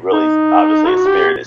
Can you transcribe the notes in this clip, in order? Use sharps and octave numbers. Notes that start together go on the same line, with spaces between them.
D#4
F#4
G4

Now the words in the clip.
really obviously a spirited